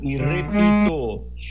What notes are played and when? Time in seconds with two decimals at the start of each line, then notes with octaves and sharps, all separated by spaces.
0.16 D3
0.49 G#3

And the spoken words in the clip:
E repito,